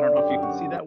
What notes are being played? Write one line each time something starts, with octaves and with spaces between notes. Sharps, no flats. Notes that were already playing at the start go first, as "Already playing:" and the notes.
Already playing: D3
F#2
G4
F#2
F#4
F#2